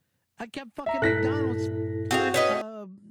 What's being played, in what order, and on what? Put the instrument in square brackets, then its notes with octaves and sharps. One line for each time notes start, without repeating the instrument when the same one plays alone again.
[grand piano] E5 A#5
[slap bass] G2 A#2 [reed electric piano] E4 A4 [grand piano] F#6 A#6 B6
[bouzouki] C4 G#4 F5 [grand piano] F#4
[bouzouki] C#4 B4 D#5